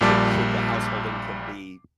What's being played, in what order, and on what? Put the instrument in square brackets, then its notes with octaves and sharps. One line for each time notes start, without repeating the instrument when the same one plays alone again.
[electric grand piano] A#1 A#2 G3 A5 D6